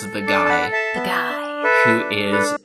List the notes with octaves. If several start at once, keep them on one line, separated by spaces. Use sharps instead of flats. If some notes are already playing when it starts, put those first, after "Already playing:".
Already playing: A4
D4 A5 D6
A5
F#5 B5
A4
E5 A5
B3
D4
A4 B4 E5
D4
A4 B4